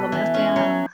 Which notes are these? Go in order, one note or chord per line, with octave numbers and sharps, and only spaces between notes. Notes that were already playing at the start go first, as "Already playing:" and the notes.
Already playing: B2 A4 B4
E3
C#4
F#3 C#5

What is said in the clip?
lo menos tengan